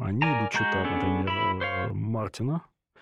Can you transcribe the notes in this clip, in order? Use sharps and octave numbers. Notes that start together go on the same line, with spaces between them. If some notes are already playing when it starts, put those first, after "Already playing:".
A#4 D5 G#5 A#5
G#3 F#4 A#5 G6
B3 C#4 D4 G#4 A4
E4 B5
C5 C#5 F5